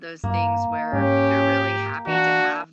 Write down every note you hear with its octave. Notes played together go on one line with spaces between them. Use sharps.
G2 A#3
G#2 C#4 G4
E3 D4 F#4